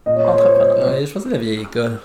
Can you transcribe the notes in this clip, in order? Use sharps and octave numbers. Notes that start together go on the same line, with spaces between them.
A#2 D#5
C#5
C5
C#5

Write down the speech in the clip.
entrepreneur. Ouais, je pensais la vieille école.